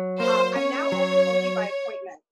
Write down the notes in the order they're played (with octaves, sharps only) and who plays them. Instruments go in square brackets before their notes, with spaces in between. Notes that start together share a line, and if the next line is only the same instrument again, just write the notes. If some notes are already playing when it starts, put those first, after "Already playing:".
Already playing: [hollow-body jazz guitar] F#3
[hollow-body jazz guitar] A#3 [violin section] C5
[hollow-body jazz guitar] C#4 [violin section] C#5
[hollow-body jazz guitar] F#3